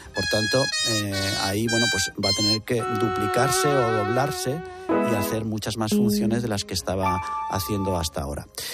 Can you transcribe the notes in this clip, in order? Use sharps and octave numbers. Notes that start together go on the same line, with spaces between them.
G#5
D#5
F#4
G5
C6
F#4 E6
G#3 B3 E4 E5
G#3
A5 D6